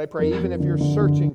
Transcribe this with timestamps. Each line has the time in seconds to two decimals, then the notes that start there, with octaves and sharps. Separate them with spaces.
0.19 F2 A#4
0.40 F2
0.60 D3
0.81 D3
1.01 D3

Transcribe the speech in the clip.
I pray, even if you're searching